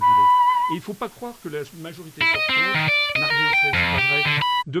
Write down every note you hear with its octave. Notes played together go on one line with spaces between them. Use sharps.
B5
E4
D#5
C4
D#3
D5
D#5
A#4
G5
F2
G4
D3
B5